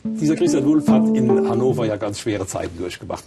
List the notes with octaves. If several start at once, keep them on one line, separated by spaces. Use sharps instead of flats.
A3
D4
A3
G4
D3